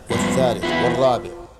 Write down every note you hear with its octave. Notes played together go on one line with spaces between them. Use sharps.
G2 F3 B3 F4
E3 B3 E4 F4